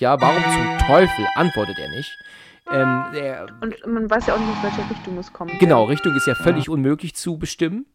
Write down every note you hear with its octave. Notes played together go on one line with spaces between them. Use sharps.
E3 F#5 A#5 D6 B6
G5 B5
G#6
F4
E2 G#2
G4
F6
E2 C3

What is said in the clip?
Ja, warum zum Teufel antwortet er nicht? Ähm, der, und man weiß ja auch nicht, aus welcher Richtung es kommt. Genau, ja. Richtung ist ja völlig unmöglich zu bestimmen.